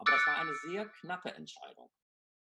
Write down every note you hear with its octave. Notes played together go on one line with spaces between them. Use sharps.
D6 E6 F#6 A6 C#7 D7